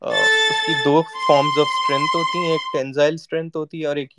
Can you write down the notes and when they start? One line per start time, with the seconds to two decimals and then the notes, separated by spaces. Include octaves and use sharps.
0.11 A4 A6
1.16 C6